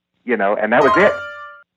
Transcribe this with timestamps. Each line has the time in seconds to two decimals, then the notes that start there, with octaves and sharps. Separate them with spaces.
0.81 D#5
0.88 C6
0.94 F6
1.00 D5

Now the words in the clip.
you know, and that was it.